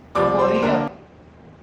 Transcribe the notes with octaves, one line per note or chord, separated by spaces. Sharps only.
C2 C3 F3 D5 D6
C5 C6
C6
D3 A#3 A#4 A#5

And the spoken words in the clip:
no podía,